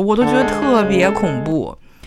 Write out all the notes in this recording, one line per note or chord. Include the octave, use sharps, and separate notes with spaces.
D3 A4
G#3
G#3
C#3 G#3
A4
G#3